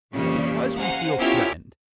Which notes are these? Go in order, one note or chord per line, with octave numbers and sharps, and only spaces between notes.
F2 A#2 C#3 E3 G3 A#3
C5 F5 F#5 G#5 A#5
B3 C#4 E4 F4 G4 A#4